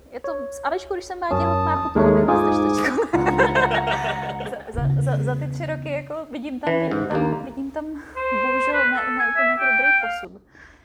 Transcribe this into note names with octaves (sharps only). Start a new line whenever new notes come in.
C#5
F#2 C#4 A5 D#6
D#2 G#3 A3 A#4 C#5
G#2 D#4 F4 G#4 G#5 D6 D#6
C#2 D4 F4 F#5 A#5
E2 C#3
E3
G#2
D#2 A#3
C5
B4
A4
G#5
E5
G5
G5
F5